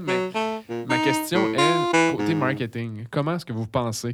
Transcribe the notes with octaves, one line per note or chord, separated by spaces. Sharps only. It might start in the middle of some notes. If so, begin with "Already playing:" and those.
F#3
A3
A#2
D#4
A2
F4
E3
G#2